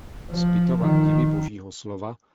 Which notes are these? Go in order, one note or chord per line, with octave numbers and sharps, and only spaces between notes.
F3
D#3